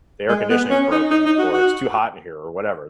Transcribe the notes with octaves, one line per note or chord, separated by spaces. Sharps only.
G#3
B3
C#4
D#4
D#4
D#4
F#4
F#4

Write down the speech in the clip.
the air conditioning's broken, or it's too hot in here, or whatever.